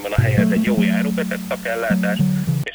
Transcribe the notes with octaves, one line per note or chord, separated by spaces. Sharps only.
G#2 B2
F#3 A3
A3
G#3
F#3 A3
F#3 A3
D3 F#3
C#3 E3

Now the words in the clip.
van a hely, ez egy jó járóbeteg szakellátás, és